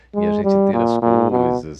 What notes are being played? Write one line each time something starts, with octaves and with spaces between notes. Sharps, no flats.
G#3
G3
A#2
A#2
B2